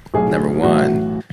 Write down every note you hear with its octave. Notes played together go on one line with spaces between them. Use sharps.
B1 A2 F#3 G#4
B1 A2 E3 F#4